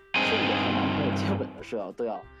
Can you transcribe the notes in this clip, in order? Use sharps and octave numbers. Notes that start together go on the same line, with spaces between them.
G2 C4 D#4 G#4 C5 D#5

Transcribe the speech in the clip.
甚至和男朋友接吻的时候都要